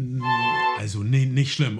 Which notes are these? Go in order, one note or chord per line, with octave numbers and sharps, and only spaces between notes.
B3 F#4 A4 A5 C6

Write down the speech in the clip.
also nee, nicht schlimm.